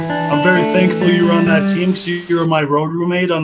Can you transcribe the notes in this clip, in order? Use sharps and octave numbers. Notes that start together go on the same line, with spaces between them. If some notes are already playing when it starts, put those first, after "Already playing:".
Already playing: E3
D4
D4
A3
E3
G3
G3
G3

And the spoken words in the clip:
I'm very thankful you were on that team because you were my road roommate on